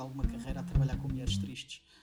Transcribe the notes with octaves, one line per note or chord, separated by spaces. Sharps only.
A#3
F3
C#3
C#3
C3
G2